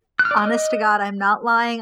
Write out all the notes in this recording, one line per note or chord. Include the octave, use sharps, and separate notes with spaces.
F#6
F6
D5
D#5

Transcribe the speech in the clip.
honest to God, I'm not lying.